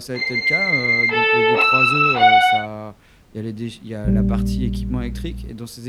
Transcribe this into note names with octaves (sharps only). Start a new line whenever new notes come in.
C7
A4
E6
F#5
A#1 G3